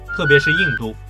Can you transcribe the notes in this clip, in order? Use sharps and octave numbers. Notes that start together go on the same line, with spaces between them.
F6
F6
F#6
F#6
G6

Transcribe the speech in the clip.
特别是印度、